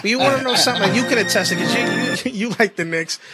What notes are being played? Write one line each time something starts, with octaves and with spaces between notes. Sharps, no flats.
G6
A#2 F3 C4 A#6
C3 F3 A#3 D4 A6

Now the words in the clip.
But you want to know something? You can attest it because you you you like the Knicks.